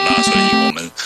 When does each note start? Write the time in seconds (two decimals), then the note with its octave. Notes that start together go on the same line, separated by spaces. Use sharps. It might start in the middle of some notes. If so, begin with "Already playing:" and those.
Already playing: G4
0.10 C4
0.17 A#3
0.27 A3
0.35 G3 A#3
0.52 A3 C4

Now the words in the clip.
那所以我们